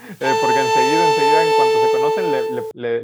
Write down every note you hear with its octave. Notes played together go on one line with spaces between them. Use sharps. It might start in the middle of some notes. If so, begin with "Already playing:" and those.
A4 A5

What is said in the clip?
Eh, porque enseguida, enseguida, en cuanto se conocen, le, le,